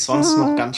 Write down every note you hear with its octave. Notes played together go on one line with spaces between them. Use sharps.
D4
F4
D#4
C4
D4